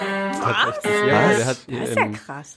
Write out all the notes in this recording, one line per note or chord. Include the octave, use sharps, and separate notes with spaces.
G3
G#3